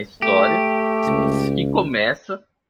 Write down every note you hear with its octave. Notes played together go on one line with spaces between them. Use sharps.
A3 G4
C#2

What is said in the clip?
história, Sim, sim. que começa